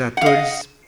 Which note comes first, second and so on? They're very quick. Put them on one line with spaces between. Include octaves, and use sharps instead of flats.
F#5 F5 D#5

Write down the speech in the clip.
atores